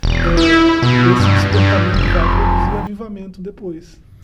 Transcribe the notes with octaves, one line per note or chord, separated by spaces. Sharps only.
E1
E4
B2
G2
G2
F1